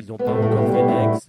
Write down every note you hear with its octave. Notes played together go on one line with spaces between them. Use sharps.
B3
A2 A3 A4
A2 G3 A3
B2 B3
G3
B2 B3
A2 A3 E4